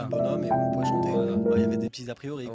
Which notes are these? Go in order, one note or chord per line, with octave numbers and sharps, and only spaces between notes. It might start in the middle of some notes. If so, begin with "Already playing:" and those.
Already playing: C3
F3 D5
E5
F3
C3 G5
C3
A5
F3
G3 A#4
A2
A#4
A2